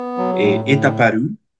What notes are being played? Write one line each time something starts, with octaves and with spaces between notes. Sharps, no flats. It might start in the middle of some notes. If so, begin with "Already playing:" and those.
Already playing: B3
F#3
A2
A2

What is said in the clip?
est, est apparue,